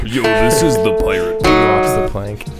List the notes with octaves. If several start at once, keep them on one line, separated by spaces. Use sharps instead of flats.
A3
F#3 D#4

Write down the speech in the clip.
yo this is the pirate he walks the plank.